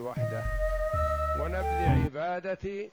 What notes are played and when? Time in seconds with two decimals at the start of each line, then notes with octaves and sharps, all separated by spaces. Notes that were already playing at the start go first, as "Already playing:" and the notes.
0.17 A2 D#5
0.45 F1
0.94 D2 E6
1.60 A4 G5
1.86 E1 C#2 C3 D4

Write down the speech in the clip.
وحده ونبذ عبادة